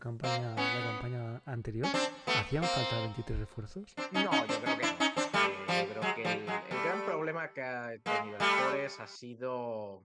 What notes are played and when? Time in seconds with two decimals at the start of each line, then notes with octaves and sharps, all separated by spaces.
0.24 A#3 C4
0.57 B3 C#4
1.83 C#4
1.94 C4 D4
2.27 A3 B3
2.62 A#3 C4
3.97 C4 D4
4.14 C#4 D#4
4.31 C#4 D#4
4.49 C4 D4
4.66 C#4 D#4
4.82 D4 E4
5.00 C#4 D#4
5.16 C4 D4
5.34 G3 A3
5.68 F3 G3
6.02 F#3 G#3
6.25 F3 G3
6.47 F#3 G#3
6.71 G3 A3
8.06 G#3 A#3
8.40 G3 A3